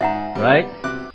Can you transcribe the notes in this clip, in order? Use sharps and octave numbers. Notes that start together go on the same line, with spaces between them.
G#2 E5 F#5 A#5
G3 B3
C3 D6 F#6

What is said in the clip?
right?